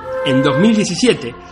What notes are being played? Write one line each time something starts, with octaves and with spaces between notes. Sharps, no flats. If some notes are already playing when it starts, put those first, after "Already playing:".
C5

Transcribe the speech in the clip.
En 2017,